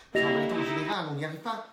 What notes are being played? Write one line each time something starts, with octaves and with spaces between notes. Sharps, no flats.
A#3 E4 G4 D#5 A#6 F7
D#4 E4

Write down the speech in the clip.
Parce qu'en vérité, en général, on n'y arrive pas.